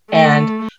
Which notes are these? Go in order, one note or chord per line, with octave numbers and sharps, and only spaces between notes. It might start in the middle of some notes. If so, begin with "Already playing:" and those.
A3